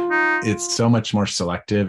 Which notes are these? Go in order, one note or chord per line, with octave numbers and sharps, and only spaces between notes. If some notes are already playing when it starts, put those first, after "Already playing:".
Already playing: F4
D#4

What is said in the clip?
it's so much more selective.